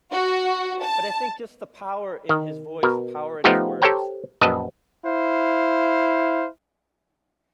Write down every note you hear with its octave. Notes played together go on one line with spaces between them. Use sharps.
F#4
A5
D#3
B2 A#4
F3 A3 B3 D#4 F4 G4
G4 A4 C5 C#5 G5 A#5
A#1 F#2 B4 D#5 A5
E4 C5 F5